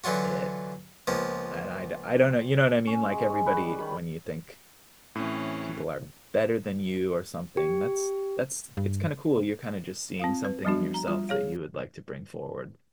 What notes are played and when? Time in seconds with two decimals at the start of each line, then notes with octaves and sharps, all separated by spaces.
0.04 D3 E3 F#3 F4 F#4
1.07 C#2 F3 A#3 B3
2.87 C#4
3.03 G#3
3.17 G#4
3.30 C#4
3.46 B4
3.59 G3
3.80 D#3
5.15 A2 E3 C4 C#4
7.57 G4
8.77 G2
10.19 C4 F4 F5
10.45 B4
10.65 F3 G3 B3 D4 F#4
10.94 A#5
11.07 G3 F4
11.29 G#4 C#5 F5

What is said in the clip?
it. And I, I don't know, you know what I mean? Like everybody, when you think people are better than you or something, that's, that's, it's kind of cool. You're kind of just seeing something in yourself that you would like to bring forward.